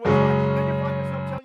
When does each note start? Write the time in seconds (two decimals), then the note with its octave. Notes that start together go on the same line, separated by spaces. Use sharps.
0.05 F#2 C#3 G#3 C#4 F#4